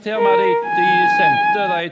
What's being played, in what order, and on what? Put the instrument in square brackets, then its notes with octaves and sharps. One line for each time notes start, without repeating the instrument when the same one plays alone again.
[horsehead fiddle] A#4
G#5